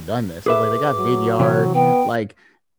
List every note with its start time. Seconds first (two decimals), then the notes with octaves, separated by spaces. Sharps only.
0.46 G#4 B4 E5 D6
0.98 F#3
1.39 C3 E3 C#5
1.75 B3 G5